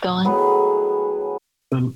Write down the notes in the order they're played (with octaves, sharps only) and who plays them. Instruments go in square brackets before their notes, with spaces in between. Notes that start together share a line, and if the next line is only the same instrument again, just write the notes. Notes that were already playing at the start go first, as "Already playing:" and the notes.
[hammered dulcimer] A2 G#3 [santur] F#3 B3 G#4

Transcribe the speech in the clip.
going. The